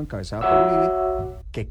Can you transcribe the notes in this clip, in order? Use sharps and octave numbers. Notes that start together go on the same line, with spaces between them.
F#4 C#5 E5 F#5 D6 E6